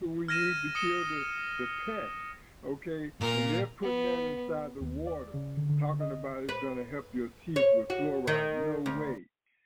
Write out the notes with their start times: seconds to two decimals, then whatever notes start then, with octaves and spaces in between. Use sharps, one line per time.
0.28 F6 G#6 A#6 D#7 E7
0.75 D#6 C#7 E7 G7
3.21 A#2 A#4
3.83 B3
4.80 D#2
5.07 D5
5.33 C#3
5.57 D3
5.69 D3
6.00 D#5
6.49 B4
7.56 C#5
7.90 F#4
8.27 D#3
8.86 D2